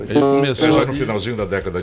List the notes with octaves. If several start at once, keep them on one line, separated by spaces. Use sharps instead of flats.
D3
C#3
D#3